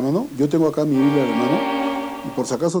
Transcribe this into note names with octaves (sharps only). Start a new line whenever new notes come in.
A#3 C#4 D4 G4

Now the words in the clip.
mano? Yo tengo acá mi Biblia a la mano. Y por si acaso